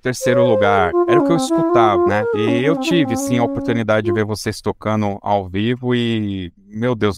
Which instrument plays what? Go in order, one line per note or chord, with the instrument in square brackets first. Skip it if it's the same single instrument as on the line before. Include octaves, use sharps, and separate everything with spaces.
[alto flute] C5
C#5
C5
A#4
G#4
F4
F4
C#4
C4
E4
F4
F4
C5
A#4
G#4
C#4
C#4
C4
E4
C#4
C4
C#4
F4